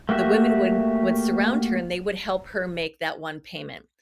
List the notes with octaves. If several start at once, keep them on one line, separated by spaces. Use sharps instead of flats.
A3 A#3 F#4 G4 E5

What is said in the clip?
the women would would surround her and they would help her make that one payment.